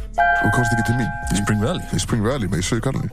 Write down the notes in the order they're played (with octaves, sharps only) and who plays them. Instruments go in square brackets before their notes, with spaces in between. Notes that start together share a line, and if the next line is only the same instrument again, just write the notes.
[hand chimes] F5 G#5 G6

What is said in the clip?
Þú komst ekki til mín. Í Spring Valley? Í Spring Valley með í